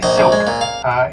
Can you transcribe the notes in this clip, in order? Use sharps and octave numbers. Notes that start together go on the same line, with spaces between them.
A#1 D#5
A#1
G#3
A#2
F5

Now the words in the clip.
Silk uh,